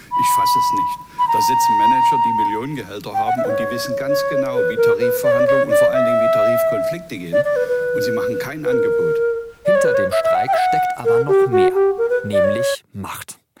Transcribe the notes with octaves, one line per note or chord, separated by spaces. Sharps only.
B5
B5
A#5
G5
F#5
E5
B4
C#5
C#5
B4
A#4
B4
D5
C#5
D5
C#5
D5
E5
D5
D5
B4
B4
B4
A#4
D5
C#5
B4
C#5
E5
E5
F#5
G5
E5
F#5
A#4
G4
F#4
G4
A#4
B4
D5
C#5